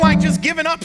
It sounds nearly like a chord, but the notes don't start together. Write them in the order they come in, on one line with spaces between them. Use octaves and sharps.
G3 D4 F3